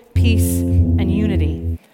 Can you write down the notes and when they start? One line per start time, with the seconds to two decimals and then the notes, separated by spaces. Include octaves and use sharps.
0.15 F2
0.78 E2